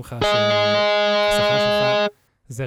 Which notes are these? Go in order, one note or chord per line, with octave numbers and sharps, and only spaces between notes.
G#4 D#5